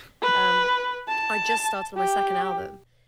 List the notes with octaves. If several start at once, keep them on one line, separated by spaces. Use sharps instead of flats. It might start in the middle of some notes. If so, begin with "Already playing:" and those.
B4
A5
G4